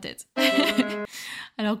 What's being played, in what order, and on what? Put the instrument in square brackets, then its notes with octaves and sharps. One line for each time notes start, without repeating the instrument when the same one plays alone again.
[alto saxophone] C4 [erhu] E5
[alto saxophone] G3
G#3
G#3